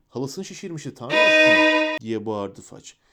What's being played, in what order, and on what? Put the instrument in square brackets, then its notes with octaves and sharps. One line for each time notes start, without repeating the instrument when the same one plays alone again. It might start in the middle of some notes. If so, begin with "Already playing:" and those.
[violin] D#4 B4